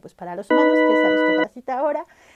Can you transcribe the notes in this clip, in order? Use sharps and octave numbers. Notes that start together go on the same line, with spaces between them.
D#4 B4 B5